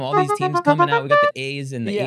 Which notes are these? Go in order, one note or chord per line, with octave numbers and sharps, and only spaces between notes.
G#4
F#4
G#4
F#4
F4
D4
F4
A#4
D5